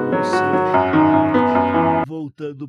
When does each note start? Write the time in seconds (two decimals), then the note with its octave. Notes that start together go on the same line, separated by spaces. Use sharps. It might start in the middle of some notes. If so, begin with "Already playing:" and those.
Already playing: G#2 B3 F#4
0.12 F#3
0.33 F#4
0.53 F#3
0.74 F#2
0.93 D#3
1.14 F#2
1.34 B3
1.55 F#2
1.74 E3